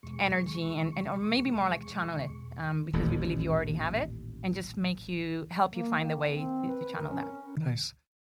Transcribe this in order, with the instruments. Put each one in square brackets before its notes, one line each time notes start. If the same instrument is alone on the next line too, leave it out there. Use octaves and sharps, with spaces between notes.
[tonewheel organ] E2 B2 G#3 C#6
[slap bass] D#1 A1 D#2
[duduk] A#3
D#3
C4
B4
A#4
C#4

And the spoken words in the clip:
energy and, and or maybe more like channel it um, because we believe you already have it and just make you help you find the way to, to channel that. Nice.